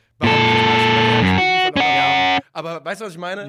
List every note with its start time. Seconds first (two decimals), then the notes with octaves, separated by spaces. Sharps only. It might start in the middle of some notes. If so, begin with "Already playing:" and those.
0.24 A#2 A4
1.22 F#2
1.38 F#4
1.77 C#4 F#5